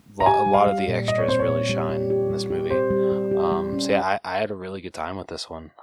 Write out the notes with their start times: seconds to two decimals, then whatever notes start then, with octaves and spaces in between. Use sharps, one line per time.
0.20 A#5
0.26 G4 G#5
0.46 G3
0.54 F5
0.67 G3
0.88 A#2
1.08 A#2 D#5
1.18 C#5
1.28 C4 C5
1.39 C#5
1.49 A#2
1.69 G3
1.89 G4
2.10 G4
2.30 G3
2.50 G4
2.70 C4 C5
2.91 G3
3.12 G3
3.31 G4
3.52 G3
3.73 C#4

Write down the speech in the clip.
lo- a lot of the extras really shine in this movie. Um, so yeah, I, I had a really good time with this one.